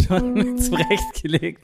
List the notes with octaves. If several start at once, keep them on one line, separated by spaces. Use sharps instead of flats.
B3
A5